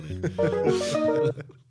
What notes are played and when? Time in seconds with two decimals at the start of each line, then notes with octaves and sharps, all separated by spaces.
0.10 F#2
0.38 F#2 A#4 D5
0.52 G#4 B4
0.66 A#3 F#4 A#4
0.81 D5
0.95 D#4 D#5
1.07 A#4 D5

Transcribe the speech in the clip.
nicht.